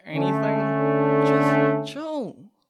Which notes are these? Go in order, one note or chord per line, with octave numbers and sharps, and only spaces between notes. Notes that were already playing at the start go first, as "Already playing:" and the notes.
D3 A3 C#4